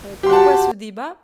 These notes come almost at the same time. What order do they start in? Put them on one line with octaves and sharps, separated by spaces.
G4 C6 F#4 A5